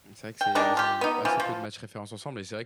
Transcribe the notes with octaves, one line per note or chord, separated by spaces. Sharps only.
G5
D#3 G3 G#3 D4
F4 G4
B3 D#4
E3 F3
F3